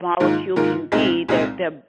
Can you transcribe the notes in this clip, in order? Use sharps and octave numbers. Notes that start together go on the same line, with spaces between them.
G#2 D#3 A#3 F4 A#4
G#2 D#3 A#3 F4 A#4
C2 A#2 G#3 C4 D#4
C2 A#2 G#3 C4 D#4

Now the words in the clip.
molecule can be. They're, they're,